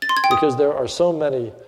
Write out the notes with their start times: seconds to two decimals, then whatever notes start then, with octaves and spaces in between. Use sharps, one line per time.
0.02 A6
0.09 C6
0.17 G#6
0.24 G5
0.31 D#6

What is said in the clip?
because there are so many